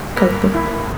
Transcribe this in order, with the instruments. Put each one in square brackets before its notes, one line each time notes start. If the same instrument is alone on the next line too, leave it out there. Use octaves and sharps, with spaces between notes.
[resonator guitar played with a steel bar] A#3 A#4 B4
[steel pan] E4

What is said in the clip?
как бы,